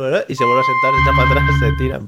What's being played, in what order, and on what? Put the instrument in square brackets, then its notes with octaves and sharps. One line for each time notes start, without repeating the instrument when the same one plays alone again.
[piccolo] C6
[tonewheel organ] D2 C#3 G6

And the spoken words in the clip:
y se vuelve a sentar, se echa para atrás, se tiran.